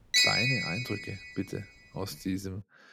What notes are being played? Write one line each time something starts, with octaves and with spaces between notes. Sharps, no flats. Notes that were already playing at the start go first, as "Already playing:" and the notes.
B6 C#7 D#7